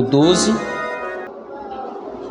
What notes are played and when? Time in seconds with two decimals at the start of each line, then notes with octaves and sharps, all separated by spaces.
0.21 D2 F4 G#4 C#6 E6 F#6
0.58 B4 D#5 F5 D#6
1.02 F#4 C#5 D#5